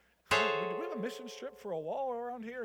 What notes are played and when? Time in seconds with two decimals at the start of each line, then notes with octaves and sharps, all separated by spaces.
0.31 G#4 A4 C5 C#5 E5 F#5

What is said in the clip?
hi, do we have a mission strip for a wall around here?